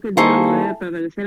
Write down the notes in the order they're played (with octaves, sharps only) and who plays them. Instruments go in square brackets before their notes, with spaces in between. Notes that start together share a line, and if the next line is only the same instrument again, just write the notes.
[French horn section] D#3 A#3 [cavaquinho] D#4 C5 C#6 [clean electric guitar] E4 G#4 A4